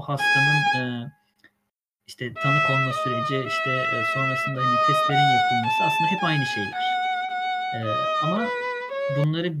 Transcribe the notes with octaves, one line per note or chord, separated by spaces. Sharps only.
G#5
E5
D#5
E5
D#5
F#5
A5
G#5
F#5
F#5
D#5
B4
C#5